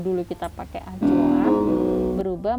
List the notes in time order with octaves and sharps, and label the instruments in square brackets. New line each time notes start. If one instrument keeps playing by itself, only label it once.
[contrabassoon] E1
G#2
B1